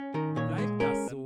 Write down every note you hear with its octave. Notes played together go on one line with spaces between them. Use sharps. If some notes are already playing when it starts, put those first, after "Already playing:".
Already playing: C#4
D#3 A#4
A#2 C#5
G#3
C#4 A#4